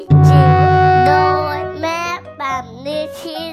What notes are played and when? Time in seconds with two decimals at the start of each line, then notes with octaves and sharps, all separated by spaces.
0.10 F#2 D3 D#3 F#4